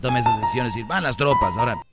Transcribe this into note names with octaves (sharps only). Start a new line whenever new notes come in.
G#5
A5
A#5
B5
A#5
A#5